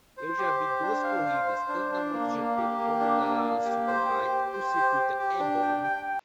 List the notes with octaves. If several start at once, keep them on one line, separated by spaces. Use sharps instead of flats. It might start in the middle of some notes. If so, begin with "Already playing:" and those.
C5
G4
C5
D4
F5
C5
C5
D4
D4
A#3
A#3
G4
A#3
D4
A#3
A#3
G4
C5
G4
G4
C5
G4
G4
G4
D4
G5
G5